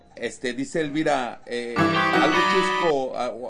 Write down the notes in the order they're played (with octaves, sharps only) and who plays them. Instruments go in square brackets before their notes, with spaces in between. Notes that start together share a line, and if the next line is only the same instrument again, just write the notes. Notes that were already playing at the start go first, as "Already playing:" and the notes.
[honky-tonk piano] G2 E3 E4 [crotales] D6
[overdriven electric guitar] G4 [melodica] C5 C#6 [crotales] D#6
[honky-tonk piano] F#3 D#4 F#4 [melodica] E5 [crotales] B6 E7
[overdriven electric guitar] F#4 A#5 [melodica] D5 B5 [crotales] A6 D#7 G7 [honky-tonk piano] B6